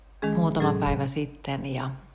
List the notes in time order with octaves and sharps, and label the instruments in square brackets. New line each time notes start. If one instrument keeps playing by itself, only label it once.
[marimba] D#3 G#3 C#4 G#4
A2 F#3 C#4 G#4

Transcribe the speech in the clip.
muutama päivä sitten ja